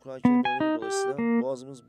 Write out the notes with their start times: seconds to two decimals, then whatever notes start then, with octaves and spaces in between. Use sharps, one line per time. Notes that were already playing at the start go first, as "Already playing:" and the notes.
0.25 B3
0.45 G#5
0.60 D#4
0.82 G4
1.18 A#3